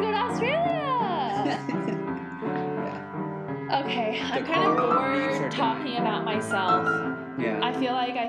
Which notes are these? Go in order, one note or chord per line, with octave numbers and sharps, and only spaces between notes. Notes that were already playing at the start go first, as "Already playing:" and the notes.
Already playing: F#2 D6
D#3 F#3 A#3
D3
G3 A#3
C#3
E3 G3
F2
D3 F#3 A3
G2
D#3 G3
C#3
F#3 A3
F2
D3 F#3 A#3 D#4 C#6
D6
D#6
G2 E6
D#3 G#3
C3
E3 G3 A#3
A2
F6
E3 A3 E6
F6
C3
E3 A3
C3